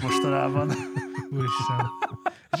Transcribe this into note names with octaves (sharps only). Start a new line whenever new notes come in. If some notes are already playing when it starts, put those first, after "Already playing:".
C#4 F#4 C#6
D#6
C#6
A#5
C#6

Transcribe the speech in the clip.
mostanában. Úristen. És